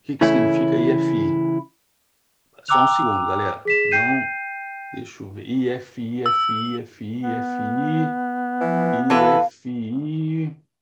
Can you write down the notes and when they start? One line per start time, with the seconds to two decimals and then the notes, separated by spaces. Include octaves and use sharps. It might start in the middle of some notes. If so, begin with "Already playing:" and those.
0.21 C#3 E3 A3 C#4 E4
2.68 G5 A#5 D6 E6 F#6 F7
3.65 G#4 B6 E7
3.91 G5 G6 C7 D#7
6.26 E6
7.20 B3
8.60 E3 F3
9.10 E3 A4 B4 F5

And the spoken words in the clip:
que, que significa IFI. Só um segundo, galera. Não. Deixa eu ver. IFI, IFI, IFI, IFI, IFI.